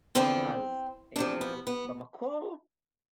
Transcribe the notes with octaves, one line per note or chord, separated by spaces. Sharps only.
E2 D3 F3 B3 C4
E2 C3 F3 D4
B3
B3